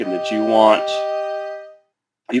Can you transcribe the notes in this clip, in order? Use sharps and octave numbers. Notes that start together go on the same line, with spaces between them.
G4 D#5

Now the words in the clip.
and that you want you